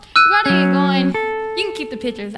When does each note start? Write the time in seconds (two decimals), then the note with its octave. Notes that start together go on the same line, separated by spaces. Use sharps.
0.16 E6 F#6 D#7
0.46 F#3 C#4
1.14 A4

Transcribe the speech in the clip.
we gotta get going. You can keep the pictures.